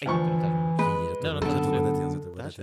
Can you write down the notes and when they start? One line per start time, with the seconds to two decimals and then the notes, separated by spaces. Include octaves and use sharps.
0.06 D2 E3 F3 C#6
0.79 G#3 B4
1.42 F#2 D3 B3 A4